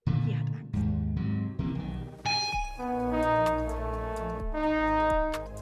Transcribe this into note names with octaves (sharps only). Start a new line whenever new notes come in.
A#2 D3 A3
D#2 G#2
G#2 C3 F#3
C3 E3 G3 A#3
B1 D#3
G#5
B3
D#4
A3
D#4